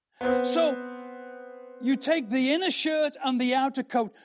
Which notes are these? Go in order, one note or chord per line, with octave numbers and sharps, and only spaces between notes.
B3 C4